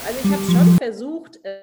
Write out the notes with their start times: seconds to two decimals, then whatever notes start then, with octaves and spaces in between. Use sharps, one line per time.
0.24 G3
0.49 F3